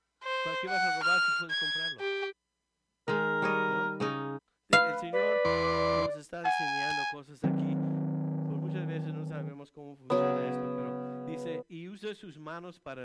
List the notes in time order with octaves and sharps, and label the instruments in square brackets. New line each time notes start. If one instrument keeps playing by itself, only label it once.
[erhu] C5
F#5
F6
G#6
G4
[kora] D#3 G#3 [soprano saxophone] A#4
[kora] G3 C#5 D#5
C#3 C#4 D#4
[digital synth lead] B4 [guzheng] F5
[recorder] B4 [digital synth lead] D5
[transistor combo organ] E2 C6 D6
[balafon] F#5 [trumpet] G#5
[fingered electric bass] D#3 F#3 C4
[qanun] C#3 F#3 [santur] B3